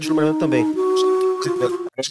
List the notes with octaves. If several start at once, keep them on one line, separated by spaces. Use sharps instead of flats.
D#4
F#4
F4
F#4
F4